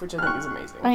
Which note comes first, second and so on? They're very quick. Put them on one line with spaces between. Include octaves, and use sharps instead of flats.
F6 F#6 C#6